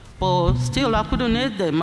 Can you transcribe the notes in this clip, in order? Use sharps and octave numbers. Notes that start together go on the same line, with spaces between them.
C#3
B2
D3
E3
E3
D3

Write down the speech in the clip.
But still, I couldn't hate them.